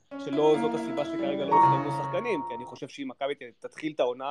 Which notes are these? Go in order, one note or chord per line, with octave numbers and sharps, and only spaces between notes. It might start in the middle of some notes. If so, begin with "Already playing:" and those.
C#4
E4
A#3
E4
E4
G3
E3
A#5 C#6
C#3